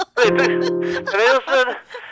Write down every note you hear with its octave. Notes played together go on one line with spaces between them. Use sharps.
F3 D#4 F4 G4 C5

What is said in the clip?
对对，可能就是